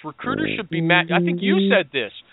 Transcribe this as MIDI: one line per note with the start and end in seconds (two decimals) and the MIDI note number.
0.23 0.52 32
0.72 1.02 52
1.10 1.35 53
1.42 1.73 55